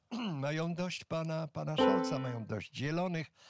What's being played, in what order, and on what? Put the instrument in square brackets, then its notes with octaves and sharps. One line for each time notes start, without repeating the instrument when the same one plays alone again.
[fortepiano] C4 A4 B4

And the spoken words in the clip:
mają dość pana, pana Scholza, mają dość zielonych.